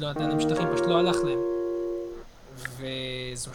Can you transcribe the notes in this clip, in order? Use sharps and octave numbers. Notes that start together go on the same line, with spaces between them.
D#3 A#3
F4 G4 A#4 C#5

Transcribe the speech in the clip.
לא נתן להם שטחים, פשוט לא הלך להם. וזו